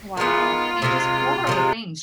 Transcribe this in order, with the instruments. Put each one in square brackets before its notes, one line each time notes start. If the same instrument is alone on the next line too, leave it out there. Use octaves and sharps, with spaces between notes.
[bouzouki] D#3 G#3 B3 [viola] F4
[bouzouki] C3 E3 G#3
C3 D#3
G#3